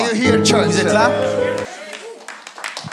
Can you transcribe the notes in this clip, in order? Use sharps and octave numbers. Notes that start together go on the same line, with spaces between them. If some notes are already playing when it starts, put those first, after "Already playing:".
G#1 G#2 E3 G#3 A4
G#4
G#4
D#5
D5
C5
B4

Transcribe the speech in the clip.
Are you here, church? Vous êtes là?